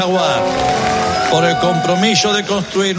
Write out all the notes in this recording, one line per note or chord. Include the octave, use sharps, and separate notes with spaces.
F#3 F#5
C4
D3
A3
F3
C3
C3
A#3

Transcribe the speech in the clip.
Aguar por el compromiso de construir